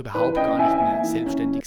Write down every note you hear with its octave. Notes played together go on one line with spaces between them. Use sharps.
E3 B4
C#4 D#5 G5
E3 E5 G#5
A#3
E3
C#4